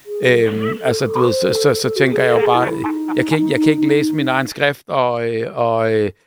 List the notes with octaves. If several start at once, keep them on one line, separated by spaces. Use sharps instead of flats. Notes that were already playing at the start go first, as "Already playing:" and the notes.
G#4
A4
C5
A4
A4
F#4
G#4
A4
G#4
E4
E4
D#4